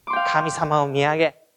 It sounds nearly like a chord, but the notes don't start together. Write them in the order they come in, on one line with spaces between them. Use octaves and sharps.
D6 C6 G5 F5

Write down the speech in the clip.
神様を見上げ、